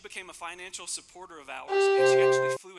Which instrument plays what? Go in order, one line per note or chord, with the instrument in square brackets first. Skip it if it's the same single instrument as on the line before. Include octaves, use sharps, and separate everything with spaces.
[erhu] G4
[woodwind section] C3 C5